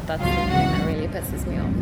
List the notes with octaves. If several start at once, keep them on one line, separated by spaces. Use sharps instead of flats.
C#2 B2 F#3 F4 F5
E2 C#3 E3 F#4 F#5